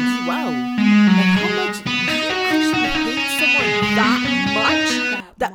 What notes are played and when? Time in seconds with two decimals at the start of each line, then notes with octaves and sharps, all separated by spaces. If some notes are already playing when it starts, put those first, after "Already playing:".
Already playing: B3
0.78 G#3
1.07 F#3
1.36 G#3
1.87 B3
2.08 D#4
2.30 F#4
2.51 D#4
2.74 F#4
2.85 C#4
2.95 D#4
3.17 C#4
3.39 B3
3.60 G#3
3.82 G#3
4.03 B3
4.25 C#4
4.47 C#4
4.68 D#4
4.90 B3